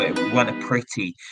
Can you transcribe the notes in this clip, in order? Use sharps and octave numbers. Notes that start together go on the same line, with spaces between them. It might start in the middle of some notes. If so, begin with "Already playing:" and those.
Already playing: E3 G3 B3 D#4
B4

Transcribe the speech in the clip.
It wasn't a pretty